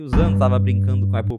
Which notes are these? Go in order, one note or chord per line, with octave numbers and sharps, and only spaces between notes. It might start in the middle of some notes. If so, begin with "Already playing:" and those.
G2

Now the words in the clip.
usando, tava brincando com o Apple